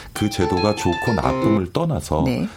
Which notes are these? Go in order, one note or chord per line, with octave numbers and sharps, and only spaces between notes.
G5
A4
G#5
A5
A5
A#4
C3
E3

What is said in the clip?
그 제도가 좋고 나쁨을 떠나서 네.